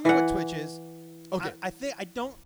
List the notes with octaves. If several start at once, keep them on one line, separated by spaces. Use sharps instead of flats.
E3 F#5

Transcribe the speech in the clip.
me what Twitch is. Okay. I, I think I don't.